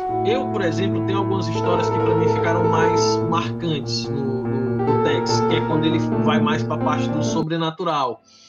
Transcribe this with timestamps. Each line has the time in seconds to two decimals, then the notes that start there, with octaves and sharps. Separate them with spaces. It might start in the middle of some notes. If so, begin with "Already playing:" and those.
Already playing: F#4
0.09 A2
0.30 A2
0.51 A2
0.72 A2
0.92 A2
1.13 A2
1.34 A2
1.55 A2 A4
1.64 A#4
1.73 A2 A4
1.82 A#4
1.91 A4
1.96 A2 A#4
2.09 A4
2.17 A2 A#4
2.27 A4
2.37 A2 A#4
2.45 A4
2.55 A2 A#4
2.64 A4
2.73 A#4
2.80 A2 A4
3.00 A2
3.21 A#2
3.42 A#2
3.63 A#2
3.83 A#2
4.04 A#2
4.25 A#2
4.45 A#2
4.66 A#2
4.79 G4
4.87 A#2 A4
5.08 A#2 A#4
5.29 A#2 A4
5.49 A#2 A#4
5.70 A#2 D#4
5.91 A#2
6.12 A#2 A3
6.33 A#2
6.54 A#2
6.74 A#2
6.81 C4
6.95 A#2
7.09 D4
7.16 A#2
7.27 A3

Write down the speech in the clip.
Eu, por exemplo, tenho algumas histórias que para mim ficaram mais marcantes no, do, do Tex, que é quando ele vai mais para a parte do sobrenatural